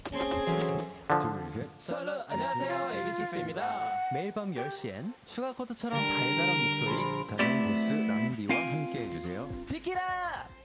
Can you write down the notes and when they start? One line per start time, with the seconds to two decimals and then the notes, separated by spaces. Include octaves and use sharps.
0.12 A#2 C4 C#4 G#4 A5 G#6
0.47 E3 F#3 C#4 A4
1.10 D3 F3
2.30 A#5
2.69 F4
3.61 F#5
4.56 G4
5.92 D3 G3 A#4
6.86 A#1 B5 C6
7.39 A3 B3 C4 E4 G4 D5
8.49 C4 F4 F5 G5 G#5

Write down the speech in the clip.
둘, 셋. 썰러 안녕하세요. AB6IX입니다. 매일 밤 10시엔 슈가코드처럼 달달한 목소리 다정 보스 람디와 함께 해주세요. 비키라!